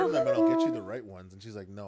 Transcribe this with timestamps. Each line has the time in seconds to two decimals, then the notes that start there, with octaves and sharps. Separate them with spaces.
0.04 A#4
0.14 E5
0.25 C#5
0.36 E4